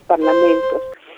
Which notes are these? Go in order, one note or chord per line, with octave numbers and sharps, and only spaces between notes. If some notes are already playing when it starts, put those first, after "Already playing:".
C5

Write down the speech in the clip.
parlamentos.